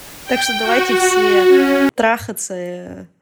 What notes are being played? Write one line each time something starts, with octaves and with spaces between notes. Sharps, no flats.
G5
F#4
C#4